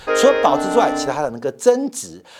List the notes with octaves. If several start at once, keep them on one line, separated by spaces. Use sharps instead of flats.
C4 D#4 G#4 A#4
D3 D#3 C4 D4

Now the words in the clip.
除了保值之外，其他的能够增值。